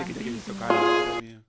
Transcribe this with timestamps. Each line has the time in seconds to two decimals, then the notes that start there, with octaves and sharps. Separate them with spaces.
0.70 F4 G#4